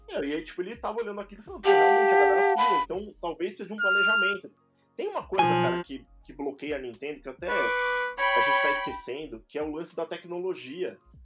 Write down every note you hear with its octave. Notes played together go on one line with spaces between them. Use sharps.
G4 F5 F#5 A5
B5
F6
B1 F3 G#5
B4 C#6 D6
C#5 G5 B5